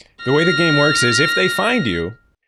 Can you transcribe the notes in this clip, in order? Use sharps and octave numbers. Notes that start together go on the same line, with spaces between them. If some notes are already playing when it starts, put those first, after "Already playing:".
F6 A#6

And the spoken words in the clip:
the way the game works is if they find you,